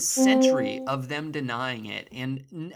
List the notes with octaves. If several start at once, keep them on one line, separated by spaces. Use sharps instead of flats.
C4